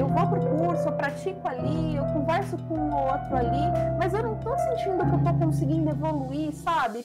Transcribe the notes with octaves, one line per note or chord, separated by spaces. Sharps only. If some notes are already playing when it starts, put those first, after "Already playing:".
Already playing: E2 C3 F3
F5
B4
C5
C#5
D5
E2 B2 D#5
E5
F#5
F5
F#5
C2 C3 F3 F5
F5
F5
E5
F5
E5
F5
F#5
G#5
C#2 C#3 E3 G5